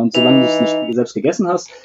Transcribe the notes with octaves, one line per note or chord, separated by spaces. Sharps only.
E3 D#4 F7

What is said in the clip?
Und solange du es nicht selbst gegessen hast,